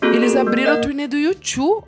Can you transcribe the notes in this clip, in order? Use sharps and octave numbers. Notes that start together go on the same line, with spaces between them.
A#3 C4 F4 F#4 G#4 A4
G#4 A#4
A#3
A#4 D#5 F#5